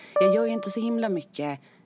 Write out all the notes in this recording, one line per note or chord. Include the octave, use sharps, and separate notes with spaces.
D5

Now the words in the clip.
jag gör ju inte så himla mycket